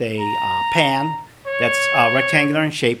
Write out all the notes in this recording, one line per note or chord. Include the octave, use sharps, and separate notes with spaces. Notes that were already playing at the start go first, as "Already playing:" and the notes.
A#5
C#5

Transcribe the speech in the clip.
a uh, pan that's uh, rectangular in shape,